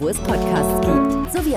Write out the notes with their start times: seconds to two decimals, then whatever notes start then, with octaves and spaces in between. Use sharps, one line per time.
0.19 F#3 A3
0.88 C#4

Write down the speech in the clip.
wo es Podcasts gibt, sowie